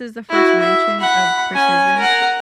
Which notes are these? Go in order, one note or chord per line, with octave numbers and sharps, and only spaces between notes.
E4 F#4
E5
F#5 B5
C#4 G#5
A#4 F#5